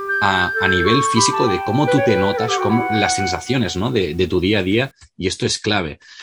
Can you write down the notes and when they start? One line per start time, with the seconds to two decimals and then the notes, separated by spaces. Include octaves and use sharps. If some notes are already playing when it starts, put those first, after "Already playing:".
Already playing: G4
0.08 G6
0.55 A4
0.86 C#6
1.16 G4 B5
1.32 A5
1.46 G5
1.87 B4
1.97 C#5
2.08 B4
2.34 B4
2.38 A4 F#5
2.48 G4 F#5
2.59 F#4 G5
2.69 E4 F#5
2.79 E4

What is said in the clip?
a, nivel físico de cómo tú te notas, cómo, las sensaciones de, tu día a día, y esto es clave.